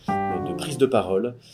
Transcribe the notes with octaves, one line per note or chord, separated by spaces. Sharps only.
G2 G4
F#4
D3 F3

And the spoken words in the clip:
de prise de parole,